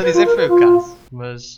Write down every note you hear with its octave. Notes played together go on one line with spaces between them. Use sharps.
B4
F4
A#4
B4
F4